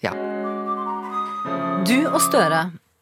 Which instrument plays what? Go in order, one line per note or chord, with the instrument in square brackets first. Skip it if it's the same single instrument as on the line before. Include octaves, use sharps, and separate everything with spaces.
[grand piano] G#3 C#4 F#4
[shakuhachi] D6
D6
C6
A#5
B5
D#6
[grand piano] C#3 F3 A3 C#4
[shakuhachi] D#6
D6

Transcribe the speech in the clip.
Ja. Du og Støre